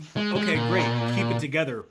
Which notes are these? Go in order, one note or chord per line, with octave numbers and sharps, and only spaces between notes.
G#3
G#3
A#2